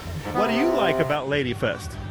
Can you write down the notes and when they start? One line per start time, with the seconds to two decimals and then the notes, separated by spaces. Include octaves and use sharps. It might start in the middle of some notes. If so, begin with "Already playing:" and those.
0.24 G#2
0.34 B3
0.44 C3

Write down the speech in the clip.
what do you like about Ladyfest?